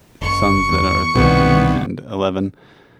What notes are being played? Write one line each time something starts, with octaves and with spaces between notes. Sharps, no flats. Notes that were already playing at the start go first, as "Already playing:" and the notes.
F#1 C#6
E2
C2 B2 D#3 B3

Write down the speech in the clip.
sons that are 13 and 11.